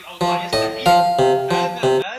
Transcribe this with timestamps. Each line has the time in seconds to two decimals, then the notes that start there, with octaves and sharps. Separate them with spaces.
0.21 F3
0.53 A2 D#5
0.86 F3 F5
1.19 C3
1.51 F3
1.83 C3